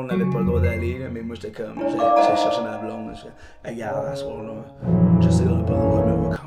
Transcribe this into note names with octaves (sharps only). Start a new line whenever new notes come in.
F#3
C#3
F2
C7
D4 E4 C#5
A#4 D5 F5 D6
D#4 C5 D#5 F#5 A5 A#5
C#3
A#1 F2 C3 E3 F#3
B1 G2 E3 A3 A#3 C#4